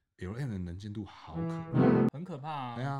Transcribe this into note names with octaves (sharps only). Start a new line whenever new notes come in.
E3
C3 D#3 F3 G3 A3 B3